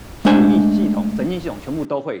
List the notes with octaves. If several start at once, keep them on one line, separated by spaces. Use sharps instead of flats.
G#3 A3 D4 C5 G#5